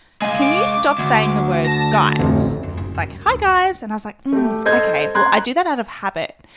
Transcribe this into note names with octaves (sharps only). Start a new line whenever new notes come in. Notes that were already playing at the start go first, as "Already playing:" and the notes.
G#3 F5 G#5
D6
D2
A5 A#6
A1 F2
F2
F#1
F#2
F3
D2
A3 G4
A4 C5 D#5 G6 G#6
A#5 C6 F#6 G#6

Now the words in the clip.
Can you stop saying the word guys? Like, hi guys. And I was like, mm, okay, well, I do that out of habit.